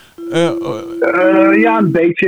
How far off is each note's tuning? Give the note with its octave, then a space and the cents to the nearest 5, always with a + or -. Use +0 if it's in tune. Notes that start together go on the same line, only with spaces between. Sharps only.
E4 +40
E4 -25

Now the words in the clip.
Eh, Eh, ja, een beetje.